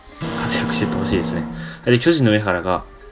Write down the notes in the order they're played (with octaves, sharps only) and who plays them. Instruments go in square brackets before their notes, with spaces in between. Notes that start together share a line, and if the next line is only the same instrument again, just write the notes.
[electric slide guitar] E3 A#3